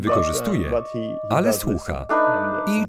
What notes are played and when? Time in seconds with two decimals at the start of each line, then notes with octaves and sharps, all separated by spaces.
0.07 D5 D#5 C#6
2.09 A3 D4 D#4 B4